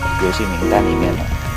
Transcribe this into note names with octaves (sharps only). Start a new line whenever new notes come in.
A#5 F6
B3 E4 F#4 A#4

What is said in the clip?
游戏名单里面呢，